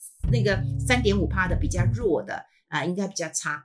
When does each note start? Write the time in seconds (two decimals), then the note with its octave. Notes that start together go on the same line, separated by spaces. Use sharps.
0.24 B2 D#3
0.51 C#2 A2
1.45 D1 F2
1.75 G#1 A#2
2.01 G3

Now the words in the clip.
那个三点五趴的比较弱的啊，应该比较差？